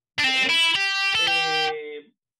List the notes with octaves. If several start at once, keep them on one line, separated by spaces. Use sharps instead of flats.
D4
C4
E4
G4
A4
G4